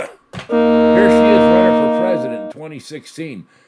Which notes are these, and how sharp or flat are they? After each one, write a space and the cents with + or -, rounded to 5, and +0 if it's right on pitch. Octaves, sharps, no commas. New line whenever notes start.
A#3 +5 D#4 +0